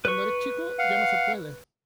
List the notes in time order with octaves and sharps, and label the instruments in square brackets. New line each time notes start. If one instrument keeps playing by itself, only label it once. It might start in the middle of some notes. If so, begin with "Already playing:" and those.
[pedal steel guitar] B4 C#6
[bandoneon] F5 F#5